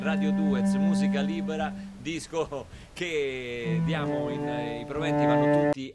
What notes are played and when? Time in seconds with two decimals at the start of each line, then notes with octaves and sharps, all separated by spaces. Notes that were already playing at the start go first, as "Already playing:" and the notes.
Already playing: G3
3.64 E3
3.97 D3
4.31 D3
4.97 D3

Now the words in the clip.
Radio Duets, musica libera, disco che diamo in, i proventi vanno tutti